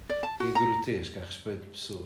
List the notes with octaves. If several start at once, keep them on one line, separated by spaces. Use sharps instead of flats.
D5
A5
F#4
A#5